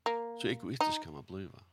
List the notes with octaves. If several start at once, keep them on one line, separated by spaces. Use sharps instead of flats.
A#3
D#4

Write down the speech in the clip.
Så egoistisk kan man bliva.